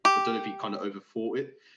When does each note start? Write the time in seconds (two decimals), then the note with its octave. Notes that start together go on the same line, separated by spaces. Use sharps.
0.05 G4